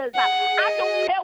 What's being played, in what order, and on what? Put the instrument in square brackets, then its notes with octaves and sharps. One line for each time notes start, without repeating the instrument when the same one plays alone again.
[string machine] G#4 [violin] F#5
[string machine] G#4
[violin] D#5
[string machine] F#4